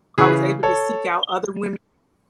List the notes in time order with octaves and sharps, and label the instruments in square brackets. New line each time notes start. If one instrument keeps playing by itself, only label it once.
[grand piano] C#3 E3 G#4 B4
A4 C#5